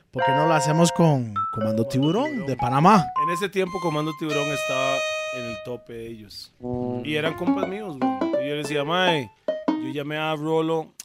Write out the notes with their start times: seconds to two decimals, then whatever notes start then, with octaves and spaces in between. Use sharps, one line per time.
0.19 C5 F5 A#5
1.36 E6
1.61 C#5
2.03 F#7
2.25 B6
2.59 G#5
2.93 F#5
3.16 C6
3.68 C6
4.30 D#5
6.62 B2
7.26 F4
7.47 C#4
7.63 F#5
8.02 C4
8.21 E4
8.33 D5
8.64 A4
9.07 A5
9.48 D#5
9.68 D#4